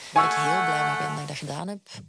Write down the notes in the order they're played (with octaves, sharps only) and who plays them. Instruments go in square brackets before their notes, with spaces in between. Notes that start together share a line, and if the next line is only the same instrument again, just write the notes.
[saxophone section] A3 F#5 [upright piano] G#5 C#6 E6